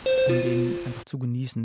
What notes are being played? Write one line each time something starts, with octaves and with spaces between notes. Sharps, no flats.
C5
C5
F4